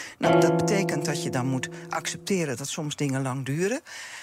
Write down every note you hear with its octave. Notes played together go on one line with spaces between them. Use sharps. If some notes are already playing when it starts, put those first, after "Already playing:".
E3 F3 C#4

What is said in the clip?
Nou, dat betekent dat je dan moet accepteren dat soms dingen lang duren.